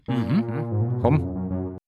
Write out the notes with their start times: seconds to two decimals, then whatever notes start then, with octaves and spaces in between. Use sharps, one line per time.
0.08 A#2
0.72 G#2
0.81 A#2
0.88 B2
1.03 F#2
1.14 F2
1.25 F#2
1.35 F#2
1.51 F#2